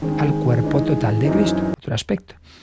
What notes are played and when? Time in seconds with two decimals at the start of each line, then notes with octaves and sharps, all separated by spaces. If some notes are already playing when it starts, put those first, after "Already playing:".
0.02 D#3 G#3 C4
0.63 E3 G#3 D#4
1.25 F#2 E3 C4 D#4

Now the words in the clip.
al cuerpo total de Cristo. Otro aspecto.